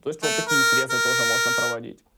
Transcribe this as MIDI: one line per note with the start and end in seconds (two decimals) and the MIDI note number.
0.23 0.42 57
0.49 0.79 70
0.91 1.71 70